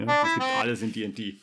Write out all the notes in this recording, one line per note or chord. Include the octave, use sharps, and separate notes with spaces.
D4
E4
C4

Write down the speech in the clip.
Ja, es gibt alles in D&D.